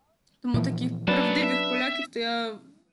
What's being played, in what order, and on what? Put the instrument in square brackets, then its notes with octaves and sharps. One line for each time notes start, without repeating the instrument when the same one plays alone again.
[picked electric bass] A#2 E3 F3
[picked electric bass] F#3 C#4 [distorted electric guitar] A#3 A5 [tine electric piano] D4 B4
[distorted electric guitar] E5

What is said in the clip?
Тому таких правдивих поляків то я